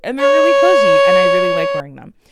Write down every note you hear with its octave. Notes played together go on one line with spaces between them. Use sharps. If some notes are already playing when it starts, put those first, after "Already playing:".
C#5